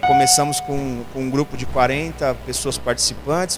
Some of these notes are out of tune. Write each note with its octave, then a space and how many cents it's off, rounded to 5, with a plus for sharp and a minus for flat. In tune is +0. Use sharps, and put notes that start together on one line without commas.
F#5 -20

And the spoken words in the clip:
começamos com, com um grupo de 40 pessoas participantes,